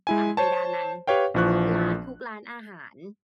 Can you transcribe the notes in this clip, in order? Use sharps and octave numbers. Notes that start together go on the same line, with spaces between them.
G#3 E4 G#5
C5 C#5 A5
G4 B4 C#5 F5 G5
A#1 E3 F3 C#6 F#6